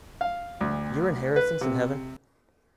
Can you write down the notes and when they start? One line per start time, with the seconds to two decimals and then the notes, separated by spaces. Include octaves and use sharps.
0.21 F5
0.61 D2
1.36 B4
1.61 C3